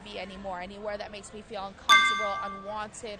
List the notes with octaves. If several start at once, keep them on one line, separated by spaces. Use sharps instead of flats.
D6 G6 C7